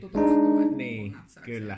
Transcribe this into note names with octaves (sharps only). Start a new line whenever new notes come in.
G#3 D4 D#4